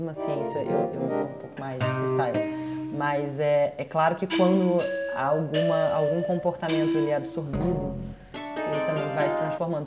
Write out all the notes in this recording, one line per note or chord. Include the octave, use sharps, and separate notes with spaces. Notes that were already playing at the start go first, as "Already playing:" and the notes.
D#4 E4 G4 D5
A3 F4 A#4
A2 C#3 A#5
D#3 F3 F#3 A#3 F4 G4
E3 A#3 C4
C3 G#3 D4 G4 A#4 D#5
C3 D#4
D#4
E4
C#5
D5
E4
F1 F#3 G#3
D4 E5 C#6
D#4 G#4 A4
G#3 C4 D5
G3 F5 A5
G#3 D#4 F4